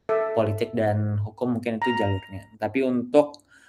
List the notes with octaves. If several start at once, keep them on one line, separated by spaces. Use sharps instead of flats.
A4 E5
A#5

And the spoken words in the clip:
politik dan hukum mungkin itu jalurnya. Tapi untuk